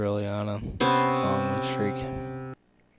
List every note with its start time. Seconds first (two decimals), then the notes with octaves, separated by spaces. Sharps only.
0.80 C3 B3 C#4 C5